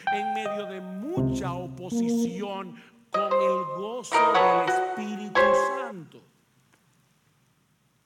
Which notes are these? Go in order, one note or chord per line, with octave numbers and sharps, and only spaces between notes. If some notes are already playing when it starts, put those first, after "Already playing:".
G5
D#5
C#2 C3
A#3
D#5
C5
E3 D#4 A#4 D#5
A4 B4 C#5 F#5
F#4
G4 C5 C#5 G#5